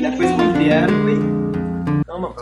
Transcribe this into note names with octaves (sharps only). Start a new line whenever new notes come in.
F2 F#4
F4
D3 D4
A#3
D3 G#3
F2
F2
D3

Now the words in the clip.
La puedes voltear, güey. No, mames.